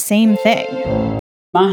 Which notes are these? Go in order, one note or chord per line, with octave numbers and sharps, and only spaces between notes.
A4 C5 F5
A1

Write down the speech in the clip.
same thing. My